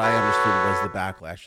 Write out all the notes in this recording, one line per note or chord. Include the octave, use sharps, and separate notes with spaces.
F#4 A4 B4 C#5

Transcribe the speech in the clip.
I understood was the backlash